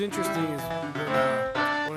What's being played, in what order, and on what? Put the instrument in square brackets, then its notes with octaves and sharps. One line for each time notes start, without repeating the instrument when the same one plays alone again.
[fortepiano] D3 [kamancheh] E4
[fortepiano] G3
E3
E3
E3
D3
C3
[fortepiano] A2 [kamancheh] C4
[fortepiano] C3
A2
[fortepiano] C3 [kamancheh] D4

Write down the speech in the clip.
interesting is when uh, when